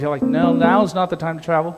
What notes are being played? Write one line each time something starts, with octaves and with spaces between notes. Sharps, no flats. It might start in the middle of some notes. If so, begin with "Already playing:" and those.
A#3 C4
B3 C#4
A3 B3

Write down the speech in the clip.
You're like, no, now is not the time to travel.